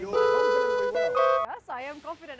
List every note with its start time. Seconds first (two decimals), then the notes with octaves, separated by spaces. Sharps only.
0.13 G#4 A4 B4
0.95 B4 E5
1.15 C5 E5 C#6 D#6